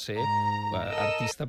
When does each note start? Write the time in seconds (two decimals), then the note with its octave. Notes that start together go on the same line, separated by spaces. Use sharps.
0.17 G#2 A#5
0.88 A4 A#4 D#5 E6